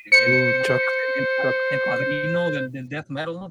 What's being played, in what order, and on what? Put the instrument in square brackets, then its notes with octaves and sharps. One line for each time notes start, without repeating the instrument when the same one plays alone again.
[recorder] C5 [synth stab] C#7